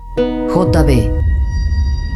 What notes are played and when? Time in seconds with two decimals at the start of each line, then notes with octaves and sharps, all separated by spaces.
0.17 B3 D#4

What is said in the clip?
JB.